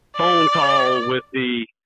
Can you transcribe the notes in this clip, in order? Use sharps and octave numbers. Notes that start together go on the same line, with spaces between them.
D5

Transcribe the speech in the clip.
phone call with the